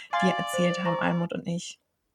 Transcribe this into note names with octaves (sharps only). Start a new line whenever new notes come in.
D5 F5 G#5 C6 F6 A6
C5
C5 A#5 C#6 A#6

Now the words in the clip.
dir erzählt haben, Almut und ich.